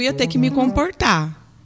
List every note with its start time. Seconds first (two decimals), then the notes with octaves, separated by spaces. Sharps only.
0.09 C#3
0.22 E3
0.35 D#3
0.51 C#4
0.67 G3